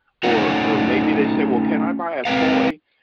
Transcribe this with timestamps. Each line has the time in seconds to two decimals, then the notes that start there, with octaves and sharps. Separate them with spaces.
0.23 A3 C#4 D#4 F4 C#5 F#5
2.25 G#3 C4 B4 F5